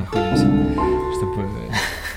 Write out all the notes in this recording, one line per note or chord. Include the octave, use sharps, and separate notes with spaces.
F4 A4
C2 G#2 D3
F#4 A5 C6